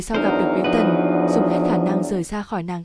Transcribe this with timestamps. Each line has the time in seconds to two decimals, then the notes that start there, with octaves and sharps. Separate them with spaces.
0.15 E2 F#3 D4 D#4 A#4 C5
0.64 F3 D#4 B4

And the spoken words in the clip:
sau gặp được quý tần, dùng hết khả năng rời xa khỏi nàng